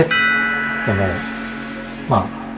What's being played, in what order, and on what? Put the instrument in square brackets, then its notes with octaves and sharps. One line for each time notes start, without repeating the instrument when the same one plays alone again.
[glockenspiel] E6 F#6 G6 B6 D#7 F#7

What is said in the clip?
でもまあ